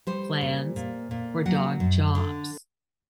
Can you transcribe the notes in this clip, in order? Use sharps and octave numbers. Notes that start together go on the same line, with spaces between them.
G3 C5
A#2
A#2
A#2
F#3 F#5
F#2
D3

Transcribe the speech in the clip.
plans for dog jobs.